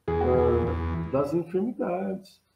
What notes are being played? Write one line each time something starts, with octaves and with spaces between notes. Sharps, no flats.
E2 G#4
F#4
E2 G#4
E2